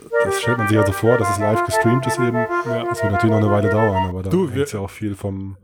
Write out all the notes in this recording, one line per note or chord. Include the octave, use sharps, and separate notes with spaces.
A#4 D5
G4
A#4 D5
G4
A#4 D5
G4
A#4 D5
F4
A4 E5
F4
A4 E5
F4
A4 E5
F4
A4 E5
F4
A#4 E5
F4
A#4 E5
F4
A#4 E5
F4
A#4 E5
A4
E5 A#5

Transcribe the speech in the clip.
das stellt man sich also vor, dass es live gestreamt ist eben. Ja. Das wird natürlich noch eine Weile dauern, aber da hängt ja auch viel vom.